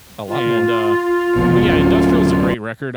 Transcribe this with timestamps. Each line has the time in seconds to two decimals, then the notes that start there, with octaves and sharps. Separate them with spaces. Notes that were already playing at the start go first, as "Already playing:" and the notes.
0.29 F4
1.36 F1 F2 B2
1.63 D1 F#2